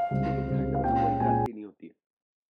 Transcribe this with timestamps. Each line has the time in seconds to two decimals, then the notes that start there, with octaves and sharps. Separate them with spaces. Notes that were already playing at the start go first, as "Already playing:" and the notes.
Already playing: F5
0.11 C#2 C3 G3 C4
0.48 C#2 C3 G3 C4
0.75 F5
0.83 A#2 G#3 C#4 F4 G5
1.20 A#2 G#3 C#4 F4 G#5